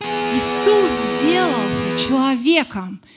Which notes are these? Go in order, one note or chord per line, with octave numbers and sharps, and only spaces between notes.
B3 G#4